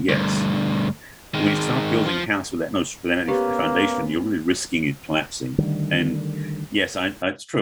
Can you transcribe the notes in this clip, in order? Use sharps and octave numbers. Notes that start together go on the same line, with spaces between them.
D2 G2
D#3 G#3
F3
A#3 B3 C#4 G4 B4
D3 D#3 G3 A3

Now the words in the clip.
Yes, when you start building a house without no without any foundation, you're really risking it collapsing. And yes, I, it's true.